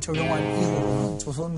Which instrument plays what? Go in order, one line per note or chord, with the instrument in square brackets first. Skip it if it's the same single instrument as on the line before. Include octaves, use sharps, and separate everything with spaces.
[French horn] G#2 [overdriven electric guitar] C3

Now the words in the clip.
적용한 이후로는 조선